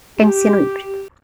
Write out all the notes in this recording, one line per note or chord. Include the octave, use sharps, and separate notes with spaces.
G4